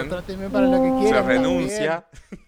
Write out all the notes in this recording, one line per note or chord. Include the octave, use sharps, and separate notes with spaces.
C4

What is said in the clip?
Contrátenme para lo que Se quieran. renuncia.